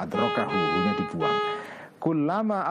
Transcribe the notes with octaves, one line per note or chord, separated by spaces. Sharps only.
G#4
G#4
G#4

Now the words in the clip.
adrokahu hunya dibuang. Kullama